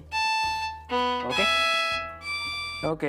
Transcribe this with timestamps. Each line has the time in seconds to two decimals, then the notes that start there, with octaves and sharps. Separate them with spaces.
0.13 A5
0.90 B3
1.31 E5 G#5
2.22 D6